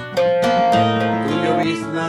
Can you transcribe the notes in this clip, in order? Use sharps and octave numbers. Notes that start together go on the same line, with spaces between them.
F3
A#3
D#4
F3
F4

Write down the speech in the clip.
tu llovizna